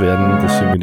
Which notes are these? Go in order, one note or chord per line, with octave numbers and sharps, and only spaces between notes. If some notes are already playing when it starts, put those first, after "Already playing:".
Already playing: C#5 F5
C#3 G#3 B3
D#5 F#5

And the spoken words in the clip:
werden, dass sie mit